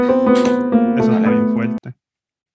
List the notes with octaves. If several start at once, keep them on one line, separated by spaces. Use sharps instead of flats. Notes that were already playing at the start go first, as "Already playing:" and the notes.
Already playing: B3
C4
B3
B3
A#3
A3
B3